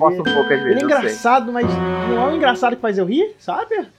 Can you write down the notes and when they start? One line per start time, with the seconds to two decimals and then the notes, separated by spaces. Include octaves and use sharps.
0.25 A3 B3 G6 G7
1.63 F2 F#3 F#4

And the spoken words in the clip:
Ele um pouco às vezes. Ele é engraçado, mas não é o engraçado que faz eu rir, sabe?